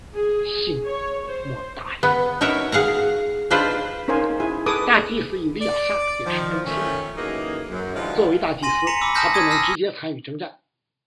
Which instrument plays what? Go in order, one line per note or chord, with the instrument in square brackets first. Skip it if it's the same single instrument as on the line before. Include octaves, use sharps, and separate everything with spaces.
[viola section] G#4
C#5
C5
[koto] B3
D#4 F#4 A#4 C#5 E5
G#4 F5 F#5 A#5
D4 D#4 F4 B4 C5
[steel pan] C#4 D#4 A#4 C5 F5 G#5
E4 G#4 G#5
G#4 A4 B4 D6 D#6
[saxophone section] D5
D#3 F3
D#3 A3 C#4
F#2 A2 E3 A#3 D#4 G#4
F#2
D3 E3 F3 G3 G#3 F4
[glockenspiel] G#5 C6 A#6 D#7 F#7
A#5 B6 C#7 E7
B5 D6 E6
A5 D#6 F6 G6 A#6 B6
D#6 G6 G#6 A#6 D#7
A5 E6 F6 A#6 C7 E7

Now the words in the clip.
信莫大焉。大祭司以利亚撒也是忠心的。作为大祭司，他不能直接参与征战，